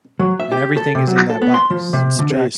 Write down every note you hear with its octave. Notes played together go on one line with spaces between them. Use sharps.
F#3
E5
G4
A4
C3
F#3
A4
B3
C6
F3
C3
D3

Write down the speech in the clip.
and everything is in that box. And You tracking?